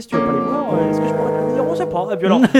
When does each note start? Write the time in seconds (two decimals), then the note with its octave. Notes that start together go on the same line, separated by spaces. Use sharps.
0.12 F2 D3 A#3 C#4 D6
0.69 G#2 D#3 A3 B4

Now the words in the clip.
si tu veux pas les voir, euh, est-ce que je pourrais te le dire? On sait pas. Et puis alors,